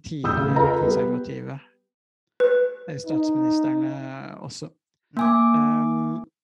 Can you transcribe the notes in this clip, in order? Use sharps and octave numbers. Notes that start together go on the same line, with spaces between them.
A1 D#6 E6 G6
C#3
F4 G#4 A4 B4 D#5 A#5
G3 B3 B4
B4
D#4
A#3 G#5 D6